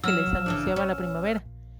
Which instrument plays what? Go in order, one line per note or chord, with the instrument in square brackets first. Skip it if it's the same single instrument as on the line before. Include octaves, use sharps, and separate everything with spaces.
[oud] F#3 [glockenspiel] E6 F6 E7
[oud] C#3 E3 D4
C#4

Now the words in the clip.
que les anunciaba la primavera.